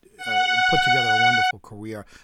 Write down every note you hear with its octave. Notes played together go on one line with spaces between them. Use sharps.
F#5